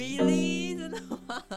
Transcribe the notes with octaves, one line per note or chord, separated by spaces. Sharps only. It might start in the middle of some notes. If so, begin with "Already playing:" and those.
F#3 C4 F#4 A#4 D#5